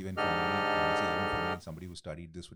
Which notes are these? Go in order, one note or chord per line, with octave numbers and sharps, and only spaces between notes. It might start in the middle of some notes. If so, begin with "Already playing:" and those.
G#2 D3 G4 A4 D#5 F6